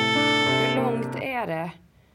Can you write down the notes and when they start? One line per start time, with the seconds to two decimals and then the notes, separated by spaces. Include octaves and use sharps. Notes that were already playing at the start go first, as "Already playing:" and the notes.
Already playing: A2 C3 A4
0.15 D4
0.46 C3
0.77 A#3